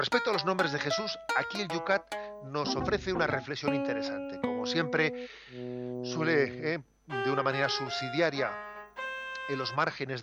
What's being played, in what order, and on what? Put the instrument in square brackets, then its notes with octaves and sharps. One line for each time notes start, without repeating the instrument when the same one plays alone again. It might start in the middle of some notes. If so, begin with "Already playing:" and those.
[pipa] A#4
G3
C#4
E5
A#4
F4
E3
G#3
[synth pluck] G3 A#3 C4 E4 G4
G1 D2 A#2 C4 F#4
A#3 C4 F4 F#4
G#2 E5 G#5
[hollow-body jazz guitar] C#4
B3
[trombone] B2
[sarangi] G4
G#4
F5
G#3
C5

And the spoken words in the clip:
respecto a los nombres de Jesús, aquí el Yucat nos ofrece una reflexión interesante. Como siempre, suele, eh, de una manera subsidiaria, en los márgenes